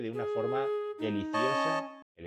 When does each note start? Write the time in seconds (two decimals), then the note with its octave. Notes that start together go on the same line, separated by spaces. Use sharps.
0.14 G#4
0.99 D#4
1.34 C#5 D#5 A5
1.53 C#4